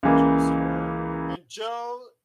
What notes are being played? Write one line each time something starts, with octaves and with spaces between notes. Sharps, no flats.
C#2 C#3 E3 A#3